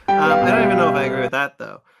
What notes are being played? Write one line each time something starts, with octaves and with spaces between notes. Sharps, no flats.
G3 G5
B3
F5
B2
E5
G3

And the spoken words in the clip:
Um, I don't even know if I agree with that though.